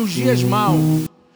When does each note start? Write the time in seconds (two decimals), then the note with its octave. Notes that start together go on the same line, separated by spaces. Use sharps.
0.16 B2
0.67 D#3